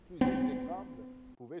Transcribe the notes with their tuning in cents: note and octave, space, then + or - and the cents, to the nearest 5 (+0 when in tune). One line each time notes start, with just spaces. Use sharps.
C4 -45